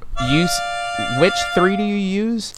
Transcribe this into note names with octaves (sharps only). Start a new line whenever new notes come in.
D5 F5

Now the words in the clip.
you, which three do you use?